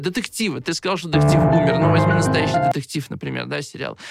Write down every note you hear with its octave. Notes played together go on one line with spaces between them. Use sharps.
D2
F1
E1
A5
A#4
G#1
C5
F#6
C4
A5
F5